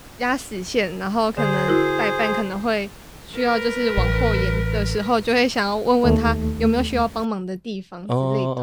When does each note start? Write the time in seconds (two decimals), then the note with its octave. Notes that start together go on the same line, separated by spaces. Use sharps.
1.37 D3 G#4 C5
1.67 E4 F#4 A#4
3.36 A#4 B4
3.97 A1
6.04 D#2 A3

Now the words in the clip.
压死线，然后可能代办可能会需要就是往后延的时候，就会想要问问他有没有需要帮忙的地方之类的。